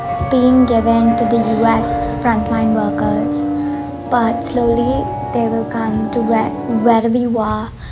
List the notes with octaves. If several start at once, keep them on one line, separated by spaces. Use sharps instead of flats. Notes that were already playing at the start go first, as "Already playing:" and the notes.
Already playing: G3 A#3 G4
C#5
C#5
C#5
G4
D4
A#3
C#3
G3
C#3
D3
A#3
G3
A#3
D4
D3
G3
D3
D3
A#3
B4
B4
C#4
A#2
C#4
A#3
E3
A#3
C#4
C#4
G3
F#3
A#4
D4
E4
G3
G3
C#4
D3
F#3
B4
E4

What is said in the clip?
being given to the US frontline workers, but slowly they will come to where, wherever you are,